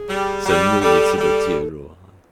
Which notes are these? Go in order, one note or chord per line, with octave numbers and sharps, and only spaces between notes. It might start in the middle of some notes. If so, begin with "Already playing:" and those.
Already playing: G#4
G3
G3
G3 A4
G3 A4